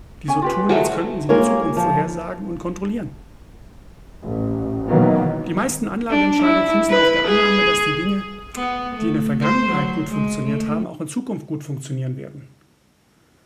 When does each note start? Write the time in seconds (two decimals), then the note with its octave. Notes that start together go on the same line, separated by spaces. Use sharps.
0.28 C#4 G#5
0.42 F4 G4 B4
0.69 F#3 G#3 A3
1.29 G3 G#3 A#3 F4 A#4 C#5
1.76 F3
4.24 A1
4.87 B2 D#3 E3 F#3 A#3 B3
6.10 D4
6.42 E4
6.90 B4
7.27 G#4
8.56 B3
8.96 A3
9.41 C5
9.72 F#3
10.09 G#3
10.45 A3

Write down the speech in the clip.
die so tun, als könnten sie die Zukunft vorhersagen und kontrollieren. Die meisten Anlageentscheidungen fußen auf der Annahme, dass die Dinge, die in der Vergangenheit gut funktioniert haben, auch in Zukunft gut funktionieren werden.